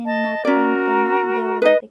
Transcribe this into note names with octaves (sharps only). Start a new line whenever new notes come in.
D#5 A5
C#4 F#4 A#4 D5 A#5
D#4 B4 D#5